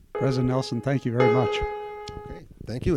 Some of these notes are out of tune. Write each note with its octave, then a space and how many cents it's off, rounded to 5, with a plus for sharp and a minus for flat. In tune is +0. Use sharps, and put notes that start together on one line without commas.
G#4 +10
G#4 +10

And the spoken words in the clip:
President Nelson, thank you very much. Okay, thank you.